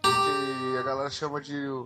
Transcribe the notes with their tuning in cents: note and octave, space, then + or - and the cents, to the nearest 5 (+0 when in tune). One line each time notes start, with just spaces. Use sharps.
G4 +0 A#5 -30